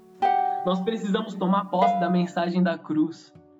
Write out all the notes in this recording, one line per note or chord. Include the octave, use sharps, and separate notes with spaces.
G4 F#5
B4 E5 F5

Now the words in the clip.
Nós precisamos tomar posse da mensagem da cruz